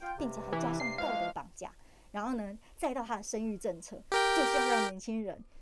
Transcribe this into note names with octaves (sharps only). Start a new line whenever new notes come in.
F4 G5
G2 C3
E3
C7
E3 F3 G#3 F5
G4 A#4 G5